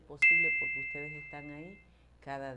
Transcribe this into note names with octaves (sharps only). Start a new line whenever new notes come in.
C7 E7